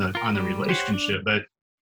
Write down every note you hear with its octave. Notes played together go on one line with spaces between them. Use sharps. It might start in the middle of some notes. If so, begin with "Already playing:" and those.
F4 A#4
G3
G4 C5 C#5 F#5
D4